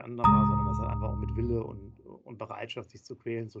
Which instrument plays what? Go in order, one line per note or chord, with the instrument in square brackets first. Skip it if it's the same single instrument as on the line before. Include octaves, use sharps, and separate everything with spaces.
[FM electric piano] C#2 A2 G#3 [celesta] A#5 D#6